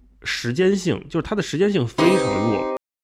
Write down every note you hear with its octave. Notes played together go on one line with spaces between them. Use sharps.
C4 D#4 G4 C5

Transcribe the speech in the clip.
时间性？就是它的时间性非常弱。